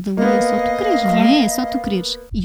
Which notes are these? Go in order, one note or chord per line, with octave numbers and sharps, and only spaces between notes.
A#3 B3 D#5 F5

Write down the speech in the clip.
dali é só tu quereres, Claro. não é? É só tu quereres. E